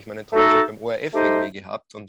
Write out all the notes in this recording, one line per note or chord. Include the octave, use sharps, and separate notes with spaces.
A3 D#4 F#4 A4
A3 D#4 G4 C5 D#5